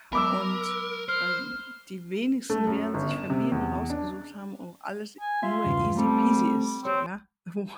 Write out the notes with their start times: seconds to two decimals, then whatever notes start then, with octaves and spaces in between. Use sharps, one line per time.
0.13 F#3 G#3 B3 A#4 B5 D6 E6
1.08 C5 F6
2.50 A3
2.67 F#2
2.94 G1
3.11 E7
3.30 C3
3.52 E2
3.90 D4
5.21 G#5
5.43 F4 E5
5.64 E2 G2 C#3
5.96 G3 A3 C4 A4
6.85 C4 G4 C#5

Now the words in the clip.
Und äh, die wenigsten werden sich Familien rausgesucht haben, wo alles nur easy peasy ist, ne?